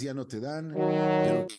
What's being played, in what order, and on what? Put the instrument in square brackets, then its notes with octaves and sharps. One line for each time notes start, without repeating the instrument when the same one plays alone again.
[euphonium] D#3 [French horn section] F#3